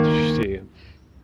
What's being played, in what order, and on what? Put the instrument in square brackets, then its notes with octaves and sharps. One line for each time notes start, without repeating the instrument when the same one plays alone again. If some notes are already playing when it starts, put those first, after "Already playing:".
Already playing: [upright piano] D#3 A#3